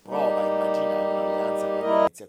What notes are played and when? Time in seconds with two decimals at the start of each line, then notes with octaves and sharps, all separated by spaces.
0.06 G3 A#3 D#4 G4
1.80 G3 A#3 E4 A#4 D#5